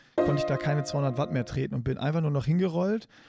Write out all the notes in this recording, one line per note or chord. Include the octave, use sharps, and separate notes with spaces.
D4 F4 C5 D#5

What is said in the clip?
konnte ich da keine 200 Watt mehr treten und bin einfach nur noch hingerollt